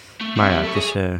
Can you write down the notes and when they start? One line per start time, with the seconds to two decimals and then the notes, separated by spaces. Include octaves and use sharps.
0.21 A3
0.37 C4 E5
0.49 F#3 G3
0.64 A4 C#5
0.76 G#4